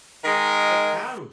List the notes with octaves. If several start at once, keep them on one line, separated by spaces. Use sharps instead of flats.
D#3 G#3 A#4